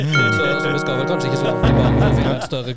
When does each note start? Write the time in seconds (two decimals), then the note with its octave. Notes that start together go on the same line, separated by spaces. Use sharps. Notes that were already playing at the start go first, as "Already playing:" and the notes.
0.12 D#3 F#3 F6 C#7 G7
1.63 C2 A#2 C#3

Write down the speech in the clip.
så, så vi skal vel kanskje ikke så langt tilbake for å finne en større